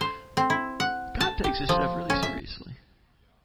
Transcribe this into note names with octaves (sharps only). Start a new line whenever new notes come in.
C5
C4
E4
F#5
A5
G4
F3
C#4
E5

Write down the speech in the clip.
God takes this stuff really seriously.